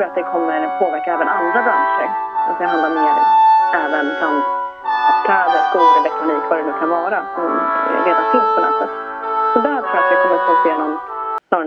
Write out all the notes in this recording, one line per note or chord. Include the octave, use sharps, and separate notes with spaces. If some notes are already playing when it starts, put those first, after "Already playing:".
Already playing: G3 C#4 F#4
F#5
A3 E4 G4
B5
A5
A3 D4 F#4 A5
G5
A5
C#4 F#4
B5
B3 D4 F#4 A5
G5
B4
G3 C#4 E4 A4
G4
A3 C#4 E4
A4
A3 C#4 E4 G4
A4
G3 B3 F#4 C#5
B4
G4
E4 G4 A4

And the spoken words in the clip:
jag att det kommer påverka även andra branscher. Att vi handlar mer även bland ja, kläder, skor, elektronik, vad det nu kan vara som eh, redan finns på nätet. Så där tror jag att vi kommer få se någon, snarare